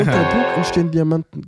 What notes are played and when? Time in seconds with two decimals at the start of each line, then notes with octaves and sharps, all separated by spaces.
0.12 F2 C3 C5 C#5 F#5